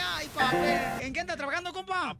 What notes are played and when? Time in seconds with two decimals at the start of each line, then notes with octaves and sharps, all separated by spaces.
0.39 F#1 G5 A6
0.52 F3
0.68 E5 F5 G#5